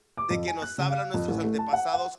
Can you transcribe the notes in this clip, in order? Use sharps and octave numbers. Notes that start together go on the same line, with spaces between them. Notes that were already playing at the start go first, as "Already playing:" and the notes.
D6
F2
G#5
F#6
C#3
F5
F2
A1
A3
A5
F#5
F#5